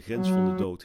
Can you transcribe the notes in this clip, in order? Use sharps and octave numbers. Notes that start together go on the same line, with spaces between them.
F#3